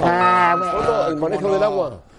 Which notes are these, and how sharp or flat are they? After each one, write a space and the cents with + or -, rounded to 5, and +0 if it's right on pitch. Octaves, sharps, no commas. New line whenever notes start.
D#6 +40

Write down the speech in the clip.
Ah, bueno. El manejo del agua.